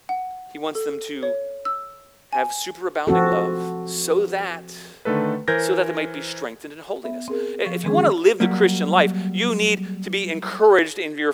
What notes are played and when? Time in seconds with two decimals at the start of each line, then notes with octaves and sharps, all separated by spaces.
0.09 F#5
0.75 A4
1.23 C#5
1.65 E6
2.33 G#5
3.07 F3 C4 F#4 A4
5.05 D3 D#3 A3 A4 B4
5.48 E3 A#4 C5 G6 G#6 A#6
7.04 B3 E5
7.28 C4 G#4 A#4
7.64 F3 C#6
7.83 D#3 E3 G#3 C4 C#4 G#4
8.40 F#3 G3 A#3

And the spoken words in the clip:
He wants them to have superabounding love so that so that they might be strengthened in holiness. If you want to live the Christian life, you need to be encouraged in your